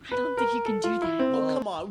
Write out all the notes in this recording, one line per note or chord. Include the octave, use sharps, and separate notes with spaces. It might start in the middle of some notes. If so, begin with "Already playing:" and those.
B4
A#4
A4
F4
E4
C4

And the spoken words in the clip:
I don't think you can do that. oh, come on.